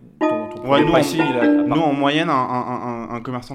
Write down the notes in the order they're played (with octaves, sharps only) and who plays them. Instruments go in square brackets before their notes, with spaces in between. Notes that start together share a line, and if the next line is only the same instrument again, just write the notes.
[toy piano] D#4 F4 D#5 A5 D#6
D#4 F4 A4 A5
E4 B4 F#5 A5
D4 A#4 D5